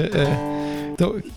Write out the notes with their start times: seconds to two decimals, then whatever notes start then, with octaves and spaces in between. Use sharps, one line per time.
0.12 C3
0.18 G3
0.25 D3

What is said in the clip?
É, é. Então,